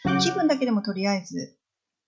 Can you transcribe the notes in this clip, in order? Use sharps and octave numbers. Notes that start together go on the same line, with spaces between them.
C#3 F#3 F#4 F#5 D6 G6